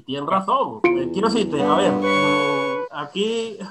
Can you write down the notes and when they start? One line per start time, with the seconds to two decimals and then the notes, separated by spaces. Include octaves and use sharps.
0.84 E2 F4 C#7 D7
1.59 G2 B3
2.03 B4 C#5 C#6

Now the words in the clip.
tiene razón. Eh, quiero decirte, a ver, mm, aquí